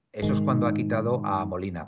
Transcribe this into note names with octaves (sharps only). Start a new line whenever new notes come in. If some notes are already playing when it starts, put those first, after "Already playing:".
G#2 D#3 G#3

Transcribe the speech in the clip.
Eso es, cuando ha quitado a Molina.